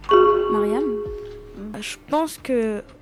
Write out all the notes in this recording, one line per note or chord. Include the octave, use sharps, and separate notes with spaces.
F#4 G#4 C#6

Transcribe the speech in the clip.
Mariam? Bah, Je pense que